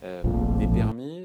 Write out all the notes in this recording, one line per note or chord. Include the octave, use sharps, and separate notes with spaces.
F1 A#1 F2
A2